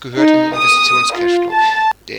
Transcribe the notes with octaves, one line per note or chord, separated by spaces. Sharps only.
D#4
D#6
F4
A5